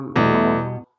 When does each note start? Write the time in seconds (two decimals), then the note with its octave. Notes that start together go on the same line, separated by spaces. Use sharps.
0.16 E2 B2 G3 A3